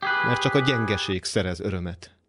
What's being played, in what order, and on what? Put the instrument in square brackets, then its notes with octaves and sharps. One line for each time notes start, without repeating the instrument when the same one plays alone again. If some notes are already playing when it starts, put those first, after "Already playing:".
[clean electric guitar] G4 G#4 B4